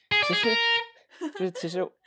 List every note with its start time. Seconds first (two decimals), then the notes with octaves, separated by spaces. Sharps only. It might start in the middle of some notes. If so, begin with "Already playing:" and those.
0.12 G#4
0.23 D5
0.33 G#4
0.43 A#4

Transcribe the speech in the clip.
其实就是其实